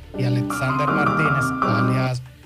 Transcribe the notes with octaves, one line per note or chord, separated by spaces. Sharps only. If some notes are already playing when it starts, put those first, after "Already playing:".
G3 D4
C3 D6 F6
C6 D#6
D#3 G3 A#3 D#4 D6 F6
D6 F6
C3 D6 F6
G3 C4 D#4 D6 F6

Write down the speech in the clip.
y Alexander Martínez, alias